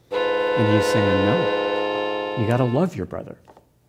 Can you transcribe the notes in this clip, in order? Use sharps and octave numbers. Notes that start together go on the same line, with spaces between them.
G#2 F4 A4 B4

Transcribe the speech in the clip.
And he's saying, "No. You got to love your brother.